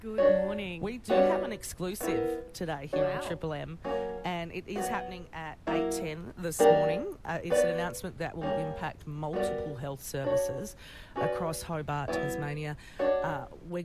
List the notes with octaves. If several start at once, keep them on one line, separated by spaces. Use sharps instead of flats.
D4 F#4 C#5
G3 B3 F#4 C#5
B3 E4 A#4
D4 F#4 C#5
F#3 A#3 C#4
F#3 B3 F#4
F#3 A#3 E4
F#3 A#3 D4 G4 A#4
B3 F#4 B4 D5
G3 A#3 C#4
G3 B3 F#4 A#4 D5
D4 F#4 C#5
C#4 F#4 B4 D5
F#3 B3 E4
D4 F#4 C#5